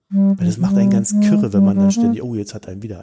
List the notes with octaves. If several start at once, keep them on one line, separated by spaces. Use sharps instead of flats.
G3
F3
F3
G3
G#3
G3
G3
A#3